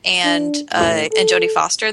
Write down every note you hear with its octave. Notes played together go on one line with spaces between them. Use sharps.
D4
A2
A4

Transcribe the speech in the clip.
and uh, and Jodie Foster